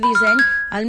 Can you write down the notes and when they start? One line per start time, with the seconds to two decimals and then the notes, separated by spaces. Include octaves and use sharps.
0.03 B5
0.15 F6
0.27 F6
0.39 G#6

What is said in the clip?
disseny al